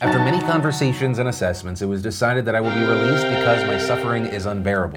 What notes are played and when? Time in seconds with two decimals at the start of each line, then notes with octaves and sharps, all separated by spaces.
0.03 F#3 D#4 F#4 A5 A6
2.63 C3 A#4 F5 G5